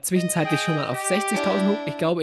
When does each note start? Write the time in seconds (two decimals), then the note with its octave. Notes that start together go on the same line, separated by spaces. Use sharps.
0.15 D#5
0.44 G#4 G5
0.92 G4
1.34 D4 E4